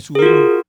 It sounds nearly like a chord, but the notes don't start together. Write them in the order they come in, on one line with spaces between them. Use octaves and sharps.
G#4 A#4 F4 F#4